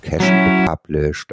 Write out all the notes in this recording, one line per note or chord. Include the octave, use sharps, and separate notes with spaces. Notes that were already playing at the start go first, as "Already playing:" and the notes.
F#3 C#4 E4 F#4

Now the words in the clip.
Cash gepublished